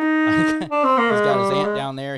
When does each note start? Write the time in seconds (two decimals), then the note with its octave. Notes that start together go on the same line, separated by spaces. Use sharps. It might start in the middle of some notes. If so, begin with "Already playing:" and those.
Already playing: D#4
0.71 D4
0.84 C4
0.98 A#3
1.11 G#3
1.31 G3
1.51 G3
1.65 G#3